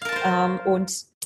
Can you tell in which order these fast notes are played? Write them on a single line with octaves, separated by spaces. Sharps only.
F5 A#4 A5 F4 C5